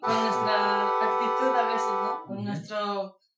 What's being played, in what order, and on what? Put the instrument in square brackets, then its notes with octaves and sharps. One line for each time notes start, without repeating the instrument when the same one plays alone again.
[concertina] G4 A4 B4 F#5